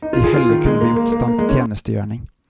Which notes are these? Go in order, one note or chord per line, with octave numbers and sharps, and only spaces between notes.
D#4
F4
G#4
F4
D#3
G#3
A#3
A#3
A#3
A#3
G#3
C#4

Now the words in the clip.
de hellige kunne bli gjort stand til tjenestegjørning,